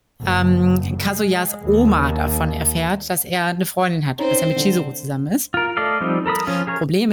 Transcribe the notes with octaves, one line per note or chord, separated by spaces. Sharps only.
F#1
G#3
D#2
C4 C#4 D#4 C5 A#5
D3
F4 A#4
A3 A4 D5 D#5 F5
F3 G3 C4 D#4
A4 A#4 B5 D#6
F3 C#4 F4
G#4 A#4 C#5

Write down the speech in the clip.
ähm, Kazuyas Oma davon erfährt, dass er eine Freundin hat, dass er mit Chizuru zusammen ist. Problem